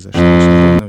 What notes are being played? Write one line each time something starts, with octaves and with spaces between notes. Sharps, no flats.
F2